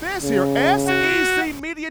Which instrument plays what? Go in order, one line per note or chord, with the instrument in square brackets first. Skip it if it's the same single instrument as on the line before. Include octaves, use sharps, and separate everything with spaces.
[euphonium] C#3
[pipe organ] F#4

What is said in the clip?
this here? SEC Media